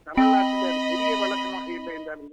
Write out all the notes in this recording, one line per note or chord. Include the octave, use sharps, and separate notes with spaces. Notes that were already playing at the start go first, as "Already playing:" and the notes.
C4 D#5 B5